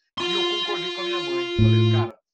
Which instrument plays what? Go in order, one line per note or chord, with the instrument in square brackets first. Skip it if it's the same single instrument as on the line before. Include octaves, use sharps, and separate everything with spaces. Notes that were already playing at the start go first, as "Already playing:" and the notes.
[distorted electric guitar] F4 C6
[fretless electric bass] A2